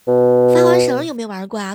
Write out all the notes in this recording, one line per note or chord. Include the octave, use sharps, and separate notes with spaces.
B2